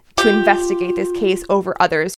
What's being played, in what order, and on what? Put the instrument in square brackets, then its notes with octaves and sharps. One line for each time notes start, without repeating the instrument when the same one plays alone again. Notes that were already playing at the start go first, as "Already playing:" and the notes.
[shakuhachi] F4 [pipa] G4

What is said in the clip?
to investigate this case over others.